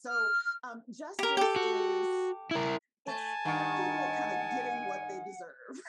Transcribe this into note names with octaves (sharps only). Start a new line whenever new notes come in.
F6
G4 A#4
G4 A4
F#4
E4 A#4
A3 G#5 A5
G2 D#3 F#5